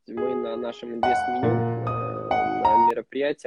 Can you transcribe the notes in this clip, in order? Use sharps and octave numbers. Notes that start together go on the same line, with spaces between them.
G#4
F#5
A#2
D#6
F#5
A#5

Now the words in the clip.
мы на нашем инвест-меню э, на мероприятии